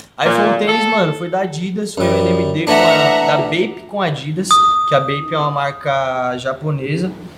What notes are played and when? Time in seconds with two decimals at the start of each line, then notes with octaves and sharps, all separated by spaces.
0.25 A#2
0.67 A4
1.98 F#2 G3
2.67 E3 A3 D4 E5 F#5 A#5
4.51 D#6